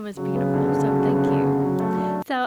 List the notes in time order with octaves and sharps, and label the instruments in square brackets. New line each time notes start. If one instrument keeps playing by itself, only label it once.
[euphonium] C#3 [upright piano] F#3
[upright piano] B3
D3
D3
F#3
B3
D3
D3
F#3
A3
D4